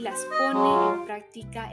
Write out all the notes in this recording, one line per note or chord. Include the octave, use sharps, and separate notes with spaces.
C5
D#5 D#6
F#3 G#3
F4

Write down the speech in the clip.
las pone en práctica